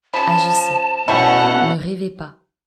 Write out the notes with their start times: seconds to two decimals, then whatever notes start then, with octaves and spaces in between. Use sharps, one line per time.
0.14 C#3 F3 A5 B5
1.08 B2 G3 A3 C#4 E4 F#5